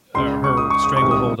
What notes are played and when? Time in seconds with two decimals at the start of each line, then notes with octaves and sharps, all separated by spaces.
0.15 C#2 C#3 G#3 C6
0.44 C#6
0.57 D#6
0.70 C#6
0.84 D#6
0.97 C#6
1.02 C2 C3 D#3 G#3
1.11 D#6